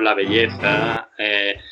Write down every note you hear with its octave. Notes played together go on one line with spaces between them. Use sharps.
G2 B2 E3
E2 A#2 D3 E3 A4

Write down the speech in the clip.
La belleza, eh,